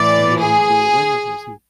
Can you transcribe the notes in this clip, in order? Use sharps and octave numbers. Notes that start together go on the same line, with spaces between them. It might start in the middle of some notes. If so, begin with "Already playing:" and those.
Already playing: A2 E3 D5
G#4